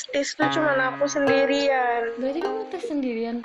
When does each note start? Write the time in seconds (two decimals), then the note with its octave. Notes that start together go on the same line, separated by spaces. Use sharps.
0.42 C#3 G#4
1.27 C4 A#4 G#6
2.41 C4 D#4